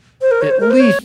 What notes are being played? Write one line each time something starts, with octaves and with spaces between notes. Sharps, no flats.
C5
A#4
C#5
C5
A#4
C5
C#5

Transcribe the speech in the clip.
at least